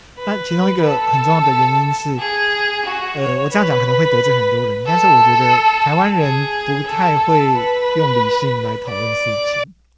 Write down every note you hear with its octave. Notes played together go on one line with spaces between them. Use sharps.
B4
A4
G#4
F#4
C#5
B4
A4
G#4
A4
B4
D5